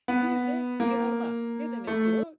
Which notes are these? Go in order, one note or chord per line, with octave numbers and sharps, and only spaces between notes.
B3
A#3
A3